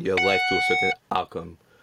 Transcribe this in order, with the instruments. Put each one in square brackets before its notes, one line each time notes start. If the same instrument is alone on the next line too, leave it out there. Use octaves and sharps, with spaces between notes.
[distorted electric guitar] F#5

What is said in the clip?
your life to a certain outcome,